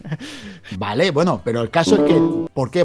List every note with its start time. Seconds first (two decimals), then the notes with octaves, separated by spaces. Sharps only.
1.86 F#2
1.97 D3
2.09 E3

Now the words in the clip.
Vale, bueno, pero el caso es que, ¿por qué?